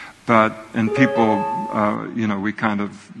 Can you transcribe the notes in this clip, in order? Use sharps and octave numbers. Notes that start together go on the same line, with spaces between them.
G#4
C#5
G#4
A5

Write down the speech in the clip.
But, and people, uh, you know, we kind of